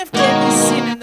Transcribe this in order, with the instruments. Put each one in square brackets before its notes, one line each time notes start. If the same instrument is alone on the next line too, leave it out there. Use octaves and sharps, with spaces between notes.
[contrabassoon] G#2 [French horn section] B2 D#3 [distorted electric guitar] A#3 [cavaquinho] C#5 D#5 F#5